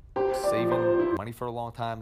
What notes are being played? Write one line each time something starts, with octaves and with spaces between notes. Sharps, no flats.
G4 C5
D5
F3
C5
E4